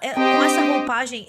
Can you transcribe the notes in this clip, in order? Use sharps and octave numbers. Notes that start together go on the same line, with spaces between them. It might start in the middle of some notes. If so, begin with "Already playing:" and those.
C4 G4 C5 D#5 G5
D4
D4